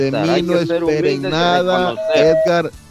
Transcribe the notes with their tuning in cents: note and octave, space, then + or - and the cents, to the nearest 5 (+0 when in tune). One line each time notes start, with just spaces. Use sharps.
E4 +20
A#3 +45
D#5 +45